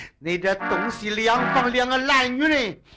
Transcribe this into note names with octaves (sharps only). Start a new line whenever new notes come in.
F#3 A#3 D4
E3 G3 A#3 C#4 F#4